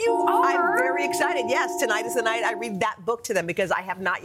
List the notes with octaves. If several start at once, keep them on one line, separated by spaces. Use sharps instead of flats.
D4 F4 F#4 F5 A5 A#5